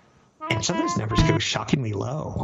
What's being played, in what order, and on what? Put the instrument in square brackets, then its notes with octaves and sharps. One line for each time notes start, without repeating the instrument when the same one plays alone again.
[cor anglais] D#4
E4
E4
F4
F4
[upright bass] D#3 [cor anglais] E4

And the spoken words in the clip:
And some of those numbers go shockingly low.